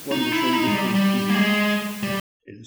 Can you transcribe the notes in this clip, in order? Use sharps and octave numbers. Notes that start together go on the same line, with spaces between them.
D#4
E4
D#4
G#3
G3
G3
A#3
G#3
G3